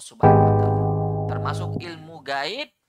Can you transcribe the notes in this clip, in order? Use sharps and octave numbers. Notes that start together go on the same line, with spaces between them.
G#1 G#3 B3 G4